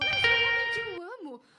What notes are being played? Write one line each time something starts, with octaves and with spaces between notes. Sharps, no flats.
G5
G5
A#4